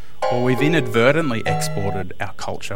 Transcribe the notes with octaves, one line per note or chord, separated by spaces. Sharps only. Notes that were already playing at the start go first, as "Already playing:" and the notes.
C5 D5 D#5 G5 G#5 C6
F#4 G#4
E6
D#3 B4 D#5 F#5 B6